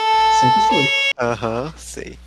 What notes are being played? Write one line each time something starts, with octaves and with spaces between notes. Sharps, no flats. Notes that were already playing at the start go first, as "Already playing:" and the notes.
Already playing: A4
C#5